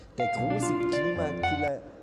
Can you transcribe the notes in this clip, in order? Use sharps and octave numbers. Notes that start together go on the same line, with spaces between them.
F5
B1
D4
F4
F4
D5
F2
F#5